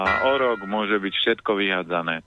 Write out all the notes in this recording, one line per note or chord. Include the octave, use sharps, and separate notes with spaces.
E6 F6 A#6 B6 D7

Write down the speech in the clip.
o rok môže byť všetko vyhádzané.